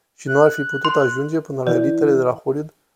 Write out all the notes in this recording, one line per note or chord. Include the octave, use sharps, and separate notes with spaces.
F#6
C6
E3 D5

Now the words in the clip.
și nu ar fi putut ajunge până la elitele de la Hollywood?